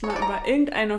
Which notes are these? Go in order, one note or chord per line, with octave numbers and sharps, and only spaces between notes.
C#5
A4
D5
A#5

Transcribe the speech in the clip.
Mal über irgendeine